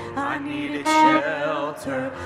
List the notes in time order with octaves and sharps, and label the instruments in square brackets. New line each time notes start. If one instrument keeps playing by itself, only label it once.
[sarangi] D#4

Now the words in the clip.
I needed shelter.